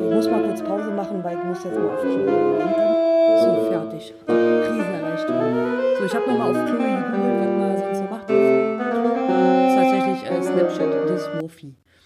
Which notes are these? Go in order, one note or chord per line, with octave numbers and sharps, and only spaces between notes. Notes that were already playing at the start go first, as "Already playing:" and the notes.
Already playing: A2
E4
F4
E4
D#4
D4
E4
E4
E4
F4
F#4
A2
G#2 G#4
C5
F#2 B4
G2
G#2 F4
E4
F4
E4
E4
A2
A#2
A2
A#2 D#4
D4
D#4
B2 E4
A4
A#4
B4
C5
B4
G#4
B2 G#4
G#4
D#4
D4
C4
B3
G3
A#2
C3 A3
B3
A#3
A#3
C4
F#3
F#3 C#4
F#3 D4
F3
D#4
D#3 C#4
D4
D#4
D4